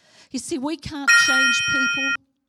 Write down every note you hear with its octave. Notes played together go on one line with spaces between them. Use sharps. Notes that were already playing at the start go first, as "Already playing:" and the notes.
F6 A#6 D#7